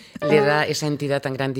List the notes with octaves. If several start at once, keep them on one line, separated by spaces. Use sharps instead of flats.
D5
G#3
G#4